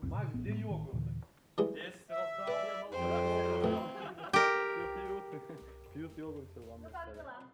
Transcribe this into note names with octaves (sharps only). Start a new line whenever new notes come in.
E1 C#2 F#2 C4
A#2 C#3
A1 B3
A2 G3 G#3 B3
A1 D#3
D#2 A#2 D3 E3
E3 G3 G#3
E5
B4 D5
F2 C5 G5
A1 E3 C4
G4 A#4